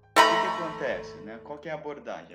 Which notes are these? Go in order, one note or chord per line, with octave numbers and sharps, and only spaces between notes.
A3 A#5 B5